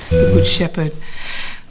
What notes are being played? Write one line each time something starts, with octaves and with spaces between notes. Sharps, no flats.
E2 B4
F#2